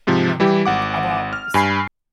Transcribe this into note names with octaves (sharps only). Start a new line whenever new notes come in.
G#2 C3 F3
E3 G3 E4 G4
G#1 F#5 D6
F6
G2 G#5 B5 C7